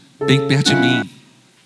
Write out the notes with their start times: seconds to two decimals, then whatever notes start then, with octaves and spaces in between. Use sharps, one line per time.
0.21 C#3 A4
0.66 D#3 F#3 C#4 E4 F4 F#5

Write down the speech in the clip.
bem perto de mim.